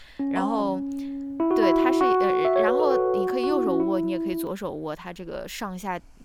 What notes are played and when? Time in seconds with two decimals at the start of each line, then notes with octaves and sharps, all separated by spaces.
0.19 C#4
1.40 E4
1.51 F#4
1.63 E4
2.01 F#4
2.45 E5
2.56 C#5
2.68 B4
2.80 A4
2.91 F#4
3.44 F#4
3.50 E4
3.66 C#4
3.80 E4